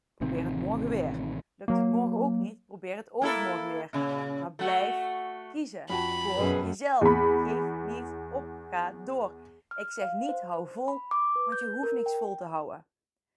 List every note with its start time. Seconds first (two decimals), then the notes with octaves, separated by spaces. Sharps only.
0.21 A1 C3 D#3 C4
1.68 F#3 A#3
3.22 A#3 E4 A4
3.93 A#2 C#3
4.59 A3 F#4
5.90 F2 F#4 A5 B5
6.37 F#2 B2 G#4 B4
7.01 E2 B5
9.71 F6
10.02 F5
10.29 C5
10.88 B5
11.11 D6
11.36 B4
11.52 G6
11.83 A#4
12.06 G5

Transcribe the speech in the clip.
Probeer het morgen weer. Lukt het morgen ook niet? Probeer het overmorgen weer. Maar blijf kiezen voor jezelf. Geef niet op. Ga door. Ik zeg niet hou vol, want je hoeft niks vol te houden.